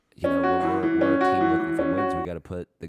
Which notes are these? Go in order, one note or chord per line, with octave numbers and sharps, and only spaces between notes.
C#4
F#4
E3
E3
C#4
F#4
E3
E3
C#4
F#4